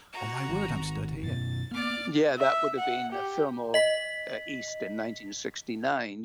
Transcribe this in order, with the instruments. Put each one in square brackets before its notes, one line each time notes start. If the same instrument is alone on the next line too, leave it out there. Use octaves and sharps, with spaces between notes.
[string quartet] F#4 A#5
[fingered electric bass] G#1 D#3
[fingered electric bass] F#2 B2 [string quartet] A6
[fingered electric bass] A#3 B3 [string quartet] D5 D6 F6
[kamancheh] E5
F#5
G4
[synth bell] D#5 B6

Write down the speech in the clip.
oh my word, I'm stood here. Yeah, that would have been Fillmore uh, East in 1969.